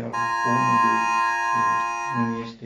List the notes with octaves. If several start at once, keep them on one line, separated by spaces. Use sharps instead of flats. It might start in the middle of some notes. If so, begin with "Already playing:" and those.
F4 G#5 A#5